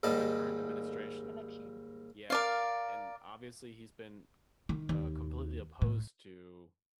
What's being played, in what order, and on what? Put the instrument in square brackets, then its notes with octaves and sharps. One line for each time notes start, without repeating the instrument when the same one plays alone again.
[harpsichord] D#2 G#2 G3 D#5 A5
[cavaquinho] A#4 D5 F5
[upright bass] D#3
D#2
A2